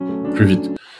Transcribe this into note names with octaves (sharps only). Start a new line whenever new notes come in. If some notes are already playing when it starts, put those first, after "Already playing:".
Already playing: F#3 C#4
A3
F#3 D4